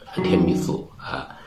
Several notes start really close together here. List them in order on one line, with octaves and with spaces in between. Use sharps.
F#3 F#2 D#3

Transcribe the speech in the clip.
甜蜜素啊，